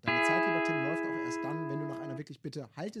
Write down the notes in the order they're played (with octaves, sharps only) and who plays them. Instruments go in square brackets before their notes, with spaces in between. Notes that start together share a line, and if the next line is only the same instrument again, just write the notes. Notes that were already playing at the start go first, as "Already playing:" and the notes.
[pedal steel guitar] E4 G#4